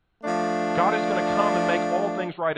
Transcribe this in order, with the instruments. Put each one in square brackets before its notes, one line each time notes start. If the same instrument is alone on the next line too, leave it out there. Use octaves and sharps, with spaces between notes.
[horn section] F3 A3 D4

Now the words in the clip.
God is going to come and make all things right.